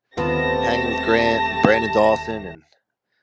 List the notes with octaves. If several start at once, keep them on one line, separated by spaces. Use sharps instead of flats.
D#1 A3 B3 C4 F4 G4 A5 A#6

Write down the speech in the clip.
hanging with Grant and Brandon Dawson and